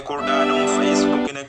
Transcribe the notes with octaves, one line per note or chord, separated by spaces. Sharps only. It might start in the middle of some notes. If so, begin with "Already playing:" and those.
G3 B3 D4 E5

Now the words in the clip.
കൂട്ടാനും ഫേസ്ബുക്കിന്